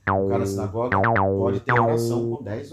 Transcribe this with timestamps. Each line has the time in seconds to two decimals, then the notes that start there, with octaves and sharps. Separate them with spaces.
0.07 G2
0.92 G2
1.04 A#2
1.16 G2
1.69 B2
1.76 A#2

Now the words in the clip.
No caso da sinagoga, pode ter oração com dez